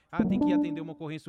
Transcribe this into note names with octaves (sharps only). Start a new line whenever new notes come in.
A3
F#3
G3
B3
D4